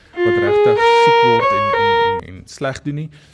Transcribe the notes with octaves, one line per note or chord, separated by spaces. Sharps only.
F4
G#4
A#4
C#5
A#4